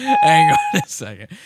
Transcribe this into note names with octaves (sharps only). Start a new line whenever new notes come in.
G#5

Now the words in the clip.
Hang on a second.